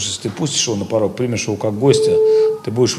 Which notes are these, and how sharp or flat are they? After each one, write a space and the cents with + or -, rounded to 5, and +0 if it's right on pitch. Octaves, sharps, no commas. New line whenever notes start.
A4 -15